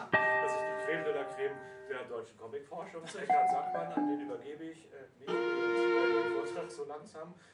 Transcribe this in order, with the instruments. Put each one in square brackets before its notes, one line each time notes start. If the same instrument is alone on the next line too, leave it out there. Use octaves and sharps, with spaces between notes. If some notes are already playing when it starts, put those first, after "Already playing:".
[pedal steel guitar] G4 D#5 A5 D6
[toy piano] F#5
G5
D5
D4
[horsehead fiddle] F4 A#4